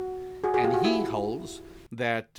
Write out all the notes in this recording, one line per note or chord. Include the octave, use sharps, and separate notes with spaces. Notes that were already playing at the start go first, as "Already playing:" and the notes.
Already playing: F#4
F#4 G#4
F#4 G#4
F4 G4
F#4
E4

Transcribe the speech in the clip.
and he holds that